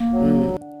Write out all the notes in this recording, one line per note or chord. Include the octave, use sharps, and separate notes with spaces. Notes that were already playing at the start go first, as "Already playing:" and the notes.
Already playing: A#3
F#3